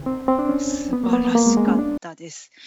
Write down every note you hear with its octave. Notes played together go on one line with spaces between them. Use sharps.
C4
C4
D4
C#4
B3
A#3
B3
B3
A#3
G#3
G#3
C#4
D4